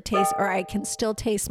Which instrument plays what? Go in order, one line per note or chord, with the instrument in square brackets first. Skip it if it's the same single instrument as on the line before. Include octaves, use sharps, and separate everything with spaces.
[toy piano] A4 B4 D#5 G5 G#5